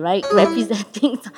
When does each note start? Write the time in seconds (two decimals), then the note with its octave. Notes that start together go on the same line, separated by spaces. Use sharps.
0.23 C#4
0.30 G#4
0.37 G3
0.45 E4